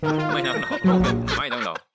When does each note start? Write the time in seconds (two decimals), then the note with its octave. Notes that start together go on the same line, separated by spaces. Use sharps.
0.03 D#3
0.18 F4
0.44 A#6
0.84 F#3
0.99 A#1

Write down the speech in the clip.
麦当劳，OK，麦当劳